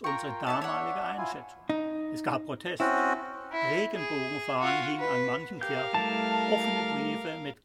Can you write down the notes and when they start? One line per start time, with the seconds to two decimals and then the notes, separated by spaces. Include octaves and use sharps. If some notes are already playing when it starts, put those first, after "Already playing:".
0.04 F4 A#4 G5 C#6
0.46 D#4 A4 C#5 E5 F#5 A5
0.61 D4 C#5 E5 F#5
1.18 E4 F4 G#5
1.70 D#4
2.80 C4 C#4 E4 F#4
3.52 E4
3.95 G#4
4.60 F4 F#4
4.99 B4
5.61 G4 A#4 F5 G5 G6
5.94 G3 A3 E4 A5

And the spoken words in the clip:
unsere damalige Einschätzung. Es gab Protest. Regenbogenfahnen hingen an manchen Kirchen, offene Briefe mit